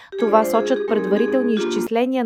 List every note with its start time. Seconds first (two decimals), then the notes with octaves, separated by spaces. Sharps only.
0.12 G4
0.19 G#3 D4 F4 G#4
0.27 D5
0.31 C5
0.42 C5
0.54 G#4
0.65 G#4
0.76 G4
0.88 G#3 C4 D#4 A#4
0.98 G#4
1.07 G4
1.17 G#4
1.57 A#3 D4 F4 G4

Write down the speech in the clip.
Това сочат предварителни изчисления